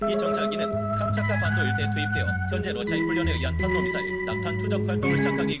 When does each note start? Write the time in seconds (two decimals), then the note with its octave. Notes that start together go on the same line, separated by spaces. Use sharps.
0.01 G#3 E5
0.14 C#5
0.26 E5
0.38 G#3
0.73 G#2
1.09 G#2
1.17 B5
1.31 G#5
1.45 G#2 F#5
1.81 G#2
2.16 F#2
2.51 G#3
2.87 E3 B5
3.23 E2
3.59 F#3 B5
3.95 F#3
4.31 G#2
4.67 G#3
5.03 C#3 C#6
5.10 B5
5.19 G#5
5.26 B5
5.37 G#3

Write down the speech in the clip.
이 정찰기는 캄차카 반도 일대에 투입되어 현재 러시아의 훈련에 의한 탄도미사일 낙탄 추적 활동을 시작하기